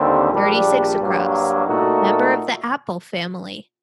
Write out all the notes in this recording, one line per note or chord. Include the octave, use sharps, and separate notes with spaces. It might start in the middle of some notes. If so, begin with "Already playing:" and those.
Already playing: D#2 D3 G3 C4
A#1 A#2 G3 D4
G2 F#3 A#3
A#2 A3 D#4 F#4